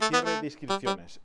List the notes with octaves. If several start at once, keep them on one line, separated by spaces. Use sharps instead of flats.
A3
B3
A3
G3
G3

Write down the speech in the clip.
cierre de inscripciones.